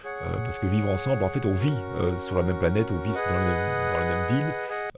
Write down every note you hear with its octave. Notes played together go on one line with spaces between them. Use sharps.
G#4 C#5 F#5
C#4 F#4 A#4
G#4 B4 D#5 F#5
G#4 D#5 F#5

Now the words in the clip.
Mm. Parce que vivre ensemble, en fait, on vit sur la même planète, on vit dans les mêmes, dans les mêmes villes,